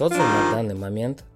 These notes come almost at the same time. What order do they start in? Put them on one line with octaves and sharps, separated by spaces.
F4 D4 D#3 G3 F3